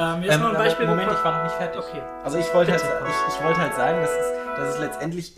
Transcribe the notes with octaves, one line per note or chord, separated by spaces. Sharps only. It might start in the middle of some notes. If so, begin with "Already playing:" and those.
A3 E4 B4 E5
A3 F#4
B3 E4
A3 E4 B4 E5
B4 E5
A3 C#4 F#4 A4 C#5
A4 C#5
B3 E4 B4 E5
A3 F#4 B4 E5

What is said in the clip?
Ähm, mir ist noch ein Beispiel Moment, gekommen- ich war noch nicht fertig. Okay. Also ich wollte Bitte, halt, ich, ich wollte halt sagen, dass es, dass es letztendlich